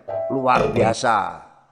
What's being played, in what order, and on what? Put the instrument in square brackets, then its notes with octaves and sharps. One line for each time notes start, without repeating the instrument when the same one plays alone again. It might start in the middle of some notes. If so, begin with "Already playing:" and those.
[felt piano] D5 E5 G5
[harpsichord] F3 A3 G#4
[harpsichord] G2 [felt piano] B2 E3 C#7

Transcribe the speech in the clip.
luar biasa.